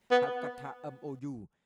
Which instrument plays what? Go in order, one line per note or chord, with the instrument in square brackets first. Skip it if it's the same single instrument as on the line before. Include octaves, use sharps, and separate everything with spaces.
[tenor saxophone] B3